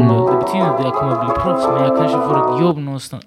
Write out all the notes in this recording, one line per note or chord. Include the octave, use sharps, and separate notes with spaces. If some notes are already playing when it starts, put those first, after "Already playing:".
Already playing: A3 C#4 F#4
F#3
B3 E4 G4
F#3
B3 E4 G4
E4
G#4 C#5 E5
E4
G#4 C#5 E5
C4
E4 A4 D5
C4
E4 A4 D5
B3
D#4 F#4
B3